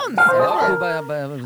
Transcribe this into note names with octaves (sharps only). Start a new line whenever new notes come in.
F5
C5
G#4
A5
A#4